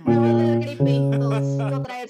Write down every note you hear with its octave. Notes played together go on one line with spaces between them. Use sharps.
A#2
C#3